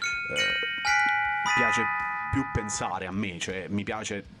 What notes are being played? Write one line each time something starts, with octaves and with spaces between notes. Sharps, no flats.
F6 C#7 D#7
F6 G6 A#6 C#7 D#7 F#7
G#5 F6 F#6 B6 C7 D7
B5 D#6 A6 B6 D#7